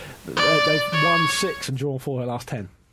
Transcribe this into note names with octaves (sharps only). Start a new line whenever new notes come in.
D5
C#5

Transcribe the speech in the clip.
They, they've won six and drawn four of their last ten.